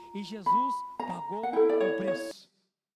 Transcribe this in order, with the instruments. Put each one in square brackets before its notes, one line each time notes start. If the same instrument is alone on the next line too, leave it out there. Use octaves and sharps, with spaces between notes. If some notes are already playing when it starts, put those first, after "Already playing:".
Already playing: [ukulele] F4 A#5
B5
A#5
F#5
E4 A4 G5
D5
C#5
C#5